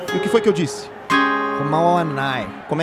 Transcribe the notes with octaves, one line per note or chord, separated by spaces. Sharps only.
G#4
G#3 C#4 G4 C6 D#6 G#6